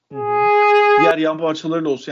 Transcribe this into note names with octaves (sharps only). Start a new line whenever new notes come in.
G#4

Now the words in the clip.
Hı hı. Diğer yan parçalarıyla olsun.